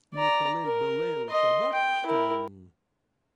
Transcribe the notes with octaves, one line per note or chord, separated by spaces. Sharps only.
D5 A#5
A#4
D#5 C6
G5
E4 A#4